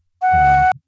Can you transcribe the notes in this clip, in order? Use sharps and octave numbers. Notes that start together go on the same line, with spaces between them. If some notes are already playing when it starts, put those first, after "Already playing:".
F#5